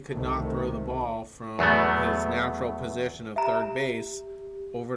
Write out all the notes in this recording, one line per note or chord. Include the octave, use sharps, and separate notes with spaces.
C2 C3 D#3 A3
E2 F#3 A3 B3
G4 E5 A#5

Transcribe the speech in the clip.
could not throw the ball from his natural position of third base over